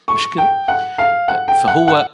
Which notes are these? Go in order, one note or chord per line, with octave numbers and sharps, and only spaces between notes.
C#6
G5
F#5
F5
F#5
G5
F#5
F#5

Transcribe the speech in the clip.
مش كده؟ فهو